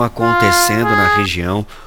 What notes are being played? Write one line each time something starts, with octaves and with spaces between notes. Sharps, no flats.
F4
G#4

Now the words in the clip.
acontecendo na região